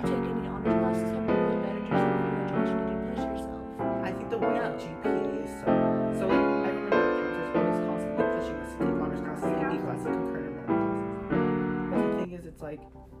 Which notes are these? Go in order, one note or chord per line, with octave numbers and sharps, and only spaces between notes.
C#3 F#3 A#3
A2 F3 A3
F3 G#3 B3
C#3 F#3 A#3 D4 G4
F#3 A3 C#4
A3 C4 E4
A#2 G3 C4 E4
B3 E4 A4 C#5 F5
G#3 C#4 F#4 A4
C3 F3 A3 C4 D#4
G#3 C#4 F4 G#4 B4
B3 D4 F4 A4 C5
F3 A3 D4
B3 E4 A4 C5
D3 F#3 A#3 C#4 F4
D#3 F#3 B3 E4 G4
A#3 C#4 F#4 A#4
A2 E3 G3
D3 F#3 A#3
E3 G#3 B3